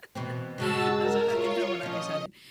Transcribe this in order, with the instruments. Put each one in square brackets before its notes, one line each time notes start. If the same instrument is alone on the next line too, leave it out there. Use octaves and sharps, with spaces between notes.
[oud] B2 E3 C4
[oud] G2 C#3 G#3 [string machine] F#4 A5 E6
[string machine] A#4
[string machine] F4 C#5 [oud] E5
[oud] F3 C#4 [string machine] D#5